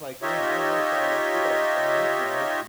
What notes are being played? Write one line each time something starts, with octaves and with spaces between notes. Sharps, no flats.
D#4 F4 G4 C#5 D#5 E5